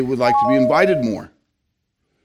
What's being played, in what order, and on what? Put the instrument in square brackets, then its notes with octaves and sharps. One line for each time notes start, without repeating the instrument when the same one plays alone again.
[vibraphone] G#5
C#6
D#5